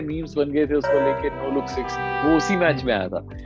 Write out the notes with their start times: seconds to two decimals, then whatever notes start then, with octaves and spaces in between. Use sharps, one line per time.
0.84 E4 A#4 C#5
1.31 B3 E4
1.84 G4